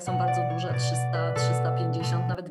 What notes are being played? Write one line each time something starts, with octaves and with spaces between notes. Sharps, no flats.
B2 A3 F#5
D5
C#5
B2 A3 D5
D5
B4
B2 A3 A4
B2 A3